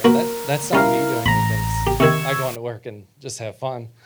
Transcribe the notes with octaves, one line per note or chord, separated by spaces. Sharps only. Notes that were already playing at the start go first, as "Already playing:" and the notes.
A#3 F#4 A#4 B4
G3 C#4 E4 A#4 F5
A1 A#5 B5
G4
C3 D#3 C#6 E6 G#6